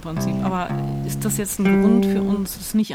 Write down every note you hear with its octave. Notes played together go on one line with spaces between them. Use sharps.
C2
C#2
G3